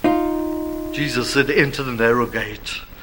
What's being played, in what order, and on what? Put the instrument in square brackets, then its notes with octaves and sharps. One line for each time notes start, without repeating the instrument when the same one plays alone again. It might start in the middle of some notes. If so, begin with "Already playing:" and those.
[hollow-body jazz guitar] D#4 F4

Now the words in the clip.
Jesus said, Enter the narrow gate,